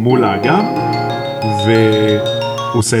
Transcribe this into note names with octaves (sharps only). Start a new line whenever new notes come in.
D#3 G#3 F5
F5
C#3 F3 G#5
F5
A#2 D#3 G#5
F5
C#3 C#5
C#5
G#5
C#5
A#2 F6
C#5
C#3
C#5
A#2
C#5
A#5
C#6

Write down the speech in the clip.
מול האגם והוא עושה